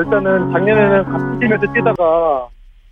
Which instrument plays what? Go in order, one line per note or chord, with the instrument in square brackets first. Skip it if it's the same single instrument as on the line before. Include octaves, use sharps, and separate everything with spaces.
[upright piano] C#2 [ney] C#4
[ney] B3
[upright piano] C#3 F#3
[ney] B3
[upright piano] C#2 [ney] A3
[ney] C#4
[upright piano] C#3 F#3 [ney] B3
[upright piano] C#2 [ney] C#4
[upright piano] C#3 F#3